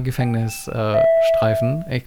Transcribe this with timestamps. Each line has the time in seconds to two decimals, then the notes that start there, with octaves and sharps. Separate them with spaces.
0.21 G5
0.49 E7
0.94 E5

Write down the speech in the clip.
Gefängnisstreifen. ich